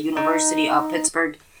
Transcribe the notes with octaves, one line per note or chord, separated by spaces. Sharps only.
D#4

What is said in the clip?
University of Pittsburgh,